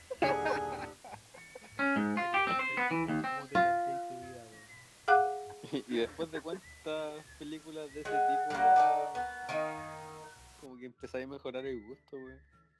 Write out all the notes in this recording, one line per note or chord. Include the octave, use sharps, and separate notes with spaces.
D#1 D3 G#4 C#7
C#4
G#2
F4
G4
C4
C5
B3
E3
D#2
C4
F4
G#4 F5 F#5 D6 F#6
G#3 F#5
G3 A#3 F#4 A#4 F#5
D#4 A4 D5
B3
D#3 A#3 D#4